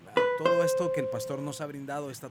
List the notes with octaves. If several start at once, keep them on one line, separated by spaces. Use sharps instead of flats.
B4
C5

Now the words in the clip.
todo esto que el pastor nos ha brindado esta